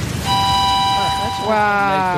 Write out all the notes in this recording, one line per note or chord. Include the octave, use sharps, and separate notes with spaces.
G5 B5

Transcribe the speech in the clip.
Voilà, là, il Waouh.